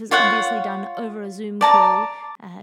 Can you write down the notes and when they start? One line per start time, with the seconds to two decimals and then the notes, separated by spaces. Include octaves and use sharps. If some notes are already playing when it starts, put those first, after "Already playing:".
0.11 F4 C#5 F5 F#5
1.61 D5 A5 A#5